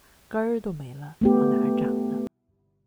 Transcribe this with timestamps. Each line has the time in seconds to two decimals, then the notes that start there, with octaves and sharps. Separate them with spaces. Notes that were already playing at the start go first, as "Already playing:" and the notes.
1.21 A3 B3 G4